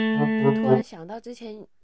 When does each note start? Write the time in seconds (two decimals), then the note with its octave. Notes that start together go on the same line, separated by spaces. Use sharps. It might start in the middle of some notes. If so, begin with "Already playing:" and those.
Already playing: A3
0.16 D3
0.41 C#3
0.66 C3